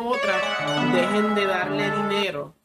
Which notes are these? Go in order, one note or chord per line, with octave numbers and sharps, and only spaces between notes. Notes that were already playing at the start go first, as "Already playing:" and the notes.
C#5
D5
E5
G#3 F#5
D3
F#5
B3 E5
G#3
G#3
G#3
G#3
D3
G#3 A4
G#3